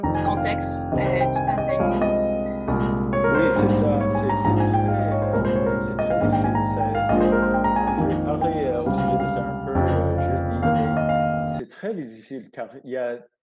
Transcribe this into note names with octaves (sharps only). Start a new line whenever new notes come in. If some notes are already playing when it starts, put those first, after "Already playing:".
F1 F2 D#3 A#5
G#5
G5
F5
C2 C3 D#3 D#5
C5
G5
G#5
G5
D#5
C#5
C2 C3 F3 G#3 F5
D#5
C2 A#2 G#3
C#5
A#4
C5
A#4
A#1 G#2 G3 A#3 C5
C#5
G#5
A#5
A#1 G#2 F3 A#5
G#5
G5
F5
D#5
C#5
C5
C2 A#2 G#3 A#4
C5
C#5
A#4
D#5
F5
A#1 G#2 D#3 A#3 F5
G5
G#5
A#5
G5
F5
A#1 A#2 F3 G#3 D#5
C5
A#4
C5
G5
A#5
G#5
G#5
F2 D#3 A#3
G5
C#2 C3 G3 F5
F5
F5
F5
F1 F2 C#3 F3
F5
D#2 D#3 A#3 F5
F5
D#5
F5